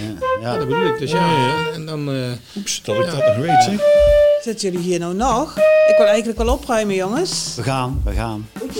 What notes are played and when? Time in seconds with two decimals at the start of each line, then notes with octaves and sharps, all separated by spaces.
0.21 C5
0.51 A4
0.70 A#4
0.81 A4
1.11 A#4
2.89 C5
3.19 D#5
3.48 F#5
3.78 D5
5.57 D#5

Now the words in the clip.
Ja. Ja, dat bedoel ik. Dus ja. En, en dan... eh, Oeps, dat ik Ja. dat nog weet, zeg. Zitten jullie hier nou nog? Ik wil eigenlijk wel opruimen, jongens. We gaan, we gaan.